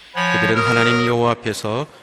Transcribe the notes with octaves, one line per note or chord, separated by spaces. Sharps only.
F3 C#5 F#5 G#5 B5
F#3 A#4 D#6 F6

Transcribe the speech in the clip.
그들은 하나님 여호와 앞에서